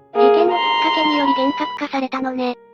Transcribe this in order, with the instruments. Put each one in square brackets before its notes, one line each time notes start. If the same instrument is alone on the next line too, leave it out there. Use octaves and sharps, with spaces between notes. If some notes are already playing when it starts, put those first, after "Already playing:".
[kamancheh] A#3 G#4
A#5 C6
B5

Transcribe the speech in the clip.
事件をきっかけにより厳格化されたのね。